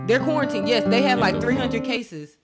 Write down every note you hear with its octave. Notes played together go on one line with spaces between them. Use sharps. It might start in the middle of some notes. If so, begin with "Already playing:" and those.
Already playing: C3
A3 C4
D4
D2
D4
G3
D#2
C4